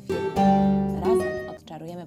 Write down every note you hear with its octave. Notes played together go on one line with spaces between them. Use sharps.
G4 A4
D2 G3 G4 D5 G5
F#4
D#5